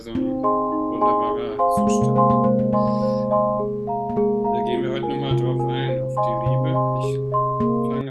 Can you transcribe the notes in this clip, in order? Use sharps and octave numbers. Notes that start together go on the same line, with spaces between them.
C4 D#4
G#4 D#5 G#5 C6
D#4
G#4 D#5 G#5 C6
G#4
C5 F5 G#5 C6
G#3
A#3 G#4
C3
G#3 C5 F5 G#5 C6
A#3
G#3 C5
A#3
G#3 D#5 G#5 C6
G#3
C5
D#5 G#5 C6
G#4
F5 A#5
A#3
G#3 G#4
F5 A#5
F4
A#4 G#5
C3 F4
A#4 G#5
C5
D#5 G#5 C6
C3 C5
D#5 G#5 C6
G#4
D#5 C6
A#3 G#4